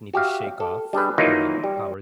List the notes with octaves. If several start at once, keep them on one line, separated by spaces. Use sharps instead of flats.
F#4 G4 E5 F5
A4
G3 D4 G#4 B4
D#3 E3 F#3 A#3 D#4 F4
G3